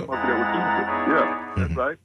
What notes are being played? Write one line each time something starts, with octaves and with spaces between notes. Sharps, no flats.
F2 G#3 E4 F#5 A#5 A6
B3 D#4 E4 G#4 C#5 D5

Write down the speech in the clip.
the monkey that was Caesar. Yeah, that's right.